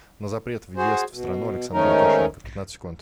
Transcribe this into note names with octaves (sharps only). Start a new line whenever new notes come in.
F#4 G#4 C5
B2
G#2 D#3 A3 C#4 D#4 A#4